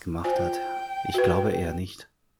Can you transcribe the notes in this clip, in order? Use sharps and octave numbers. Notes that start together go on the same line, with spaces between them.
F4 C5 G5 G#5
F#4 B4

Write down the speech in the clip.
gemacht hat. Ich glaube eher nicht.